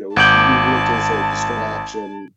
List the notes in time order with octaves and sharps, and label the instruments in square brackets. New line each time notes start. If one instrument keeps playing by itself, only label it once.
[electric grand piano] G#1 [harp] F#5 D6 G6 [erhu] A5 [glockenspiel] G#6 D7 F#7